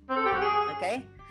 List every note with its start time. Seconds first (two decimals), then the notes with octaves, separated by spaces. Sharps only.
0.08 C4
0.16 A4
0.24 G4
0.32 F#4
0.40 G#4